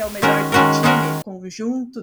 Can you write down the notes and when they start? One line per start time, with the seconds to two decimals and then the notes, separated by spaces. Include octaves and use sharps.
0.22 D#3 G#3 C#4 F#4 A#4
0.52 D#3 G#3 C#4 F#4 A#4
0.83 D#3 G#3 C#4 F#4 A#4